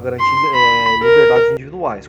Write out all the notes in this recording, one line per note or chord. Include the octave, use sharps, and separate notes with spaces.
C6
B5
A#4